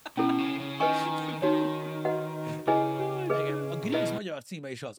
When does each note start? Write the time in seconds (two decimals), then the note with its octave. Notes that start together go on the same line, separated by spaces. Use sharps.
0.17 B2 C#4 E4 A4
0.38 C#3
0.60 C#3
0.80 D#3 B4 D#5 G#5 C#6
1.42 D#3 D#4 F#4 C#5
2.05 F#4 B4 D#5 F#5
2.67 C#3 E4 G#4 B4 D#5 G#5
3.30 G#4 B4 D#5
3.83 A2
3.92 B2 E4 B4 D#5